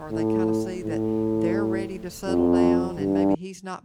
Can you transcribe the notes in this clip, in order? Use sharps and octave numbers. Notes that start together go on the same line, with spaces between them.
A2
A2
F2
G2